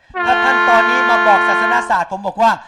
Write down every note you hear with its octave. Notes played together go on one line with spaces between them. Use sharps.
A3 F4